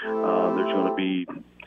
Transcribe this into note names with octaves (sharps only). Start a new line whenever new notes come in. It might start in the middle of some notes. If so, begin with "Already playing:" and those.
A3 C4 E4 G4 A4